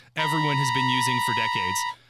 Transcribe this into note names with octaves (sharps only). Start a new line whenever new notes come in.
A#5 B5